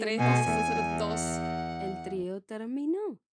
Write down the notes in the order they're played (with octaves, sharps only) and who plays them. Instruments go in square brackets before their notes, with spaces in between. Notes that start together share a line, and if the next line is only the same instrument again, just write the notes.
[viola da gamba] B2 [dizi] G#5
[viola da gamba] E2
[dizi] F#5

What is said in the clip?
tres, vamos a ser dos. El trío terminó.